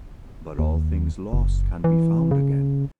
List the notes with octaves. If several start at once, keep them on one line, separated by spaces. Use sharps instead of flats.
D#2
F#1
E3
C#3